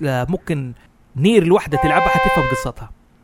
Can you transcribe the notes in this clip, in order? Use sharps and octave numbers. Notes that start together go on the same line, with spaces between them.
C5 G5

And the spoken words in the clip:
ممكن Nier لوحدها تلعبها حتفهم قصتها.